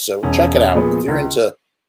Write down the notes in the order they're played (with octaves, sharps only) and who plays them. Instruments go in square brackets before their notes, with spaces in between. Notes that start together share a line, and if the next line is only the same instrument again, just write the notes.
[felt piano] E1 C#4
A#2 F3 G#3 B3
C#2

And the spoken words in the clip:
So check it out. If you're into